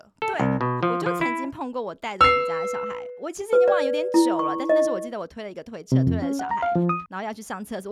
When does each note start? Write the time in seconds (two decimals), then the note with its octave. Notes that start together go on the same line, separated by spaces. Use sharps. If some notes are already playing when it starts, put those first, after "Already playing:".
0.22 A4
0.40 C2
0.61 B2
0.83 F3
1.06 F3
1.21 E4
2.21 B4 E6 C7
3.53 B4
3.68 D5
4.14 E4
4.39 C#6
4.69 D#5
5.92 C3
6.07 F2
6.22 C#4
6.39 F#5
6.51 A#5
6.62 F5
6.76 F3
6.89 D#6